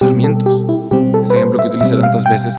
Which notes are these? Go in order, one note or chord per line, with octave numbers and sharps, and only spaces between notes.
B2 G3 C4 G4
A4
G4
E4
B2 G3 C4 G4
A4
B4
C5
E5
B2 G3 C4 E5
F5
G5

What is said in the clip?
sarmientos. Ese ejemplo que utiliza tantas veces,